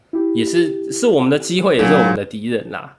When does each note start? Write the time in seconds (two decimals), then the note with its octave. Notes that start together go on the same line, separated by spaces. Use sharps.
0.13 E4 G4
1.79 A#2 F#3 D4